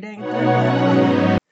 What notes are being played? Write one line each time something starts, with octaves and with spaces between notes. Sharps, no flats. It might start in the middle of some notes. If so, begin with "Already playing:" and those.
B2 B3 D#4 C#5 F#5
B2 F#3 C#4
G#2 F#3 B3 D#4